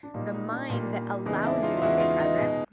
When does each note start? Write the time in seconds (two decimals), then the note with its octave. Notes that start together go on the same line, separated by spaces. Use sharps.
0.03 D4
0.14 A#2 G3 A#3 D#4
0.33 D#4
0.52 D4
0.70 A#2 G3 A#3
1.26 E2 C#3 E3 G#3 D#4
1.44 D4 E4
1.63 D#4 F4
1.77 F4
1.81 E2 C#3 E3 G#3 E4 F#4
2.00 D#4 F4
2.20 D#4
2.38 B2 G#3